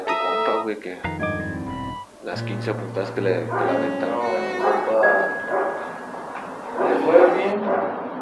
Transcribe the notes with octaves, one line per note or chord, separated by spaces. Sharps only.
A4 E5 A#5 D#6
F2 D#3 B4 F5 A#5
G#1 G2 D4 D#5 D6 G#6
C4 E4 D5
E1 B5
A#2
A#2
C#4
F#4
G#6
C#4 D#4 F4 A#4 G#5 A5
D5 D#5 F5 A#5 C#6 E6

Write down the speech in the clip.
tu compa, güey, que las 15 puntadas que le, que le aventaron. No, mi compa le fue bien,